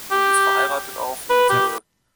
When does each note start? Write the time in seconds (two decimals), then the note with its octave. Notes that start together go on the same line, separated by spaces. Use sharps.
0.11 G4
1.30 B4
1.50 G4